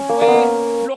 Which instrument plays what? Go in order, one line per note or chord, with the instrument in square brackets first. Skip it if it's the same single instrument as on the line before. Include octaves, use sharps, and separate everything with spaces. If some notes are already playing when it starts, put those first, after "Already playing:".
Already playing: [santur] C#4
A#3
A#3
B3
A#3